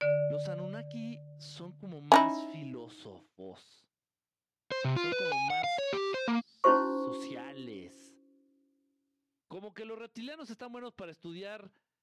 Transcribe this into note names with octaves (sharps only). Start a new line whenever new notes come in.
D3 D5
C#4 D#4 E4
C5
C3
F4
B4
G#5
F#5
F5
C#5
G4
C5
A#3
C#4 D#4 E4 F#4 C5 C#6